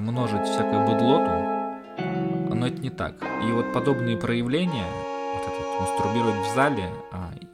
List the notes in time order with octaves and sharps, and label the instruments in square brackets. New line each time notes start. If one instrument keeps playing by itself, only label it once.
[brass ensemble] G#3 C4 A4 E5 G#5
[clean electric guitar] C#2 E3 F#3 F#5
[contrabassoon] C2 [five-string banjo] D#4 G#5 [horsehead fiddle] C5
[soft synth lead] F3
[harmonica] C#4 A#4 G#5